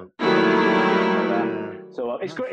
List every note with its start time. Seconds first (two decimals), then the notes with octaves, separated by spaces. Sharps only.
0.20 D#3 F#3 G3 A3 A#3 E4